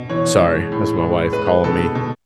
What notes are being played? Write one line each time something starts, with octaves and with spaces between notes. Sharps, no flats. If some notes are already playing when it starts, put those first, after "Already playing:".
Already playing: B2
E3 C#5
G#3
A2
G#3
G#3 B4
B2 A4
B2